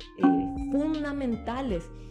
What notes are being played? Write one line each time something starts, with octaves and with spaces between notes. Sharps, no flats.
C#4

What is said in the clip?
eh, fundamentales,